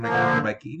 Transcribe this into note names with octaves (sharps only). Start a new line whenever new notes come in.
D3 F3 A#3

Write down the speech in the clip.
mereka memperbaiki